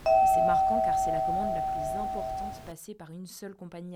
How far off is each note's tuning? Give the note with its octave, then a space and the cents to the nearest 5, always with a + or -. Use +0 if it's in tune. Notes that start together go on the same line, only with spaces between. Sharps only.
E5 -30 G5 -40